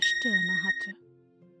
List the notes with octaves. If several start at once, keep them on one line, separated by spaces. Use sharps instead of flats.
A#6